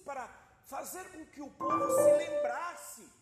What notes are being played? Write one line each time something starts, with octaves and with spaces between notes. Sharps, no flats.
C6
D6
C#5
C5
D5